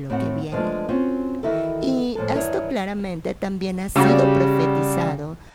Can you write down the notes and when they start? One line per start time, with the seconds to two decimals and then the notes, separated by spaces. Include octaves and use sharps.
0.10 A2 C4 F#4 F#5
0.52 F3 G#3 A3 B3 D4 F4
0.89 C4 C#4 F4 F#4
1.43 D#3 E3 E4 F#4 A4
2.15 A2 F3 G#3 A4
2.35 E2 G2 D#3 E4 C#5
3.96 C#3 G3 F#4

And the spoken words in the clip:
lo que viene. Y esto claramente también ha sido profetizado